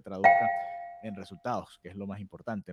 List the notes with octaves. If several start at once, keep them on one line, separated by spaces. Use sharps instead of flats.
F5 G5